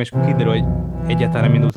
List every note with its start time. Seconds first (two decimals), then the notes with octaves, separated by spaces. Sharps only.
0.13 C3 E3
0.54 B1 F2
0.96 E3
1.38 B2 D3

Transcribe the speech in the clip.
és akkor kiderül, hogy egyáltalán nem indult